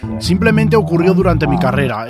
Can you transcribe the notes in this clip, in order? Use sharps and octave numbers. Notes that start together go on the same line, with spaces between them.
A2
F2
D#3
F3
A#1
F3
G3
F2